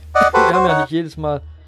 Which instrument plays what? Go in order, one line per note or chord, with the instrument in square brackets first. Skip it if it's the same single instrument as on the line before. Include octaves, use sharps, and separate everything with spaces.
[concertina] D5 D#5 F#5
F#4 G4 A4 B4 C5 F#5
F#4 C5
D#4 C#5 F#5